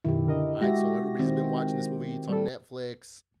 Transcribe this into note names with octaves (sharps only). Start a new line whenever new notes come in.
F#2 B2 D#3 E4 G4
D3 A#4 D#5
G#3 F#4 G4 E5 A#6
D#3 C4
G3 A4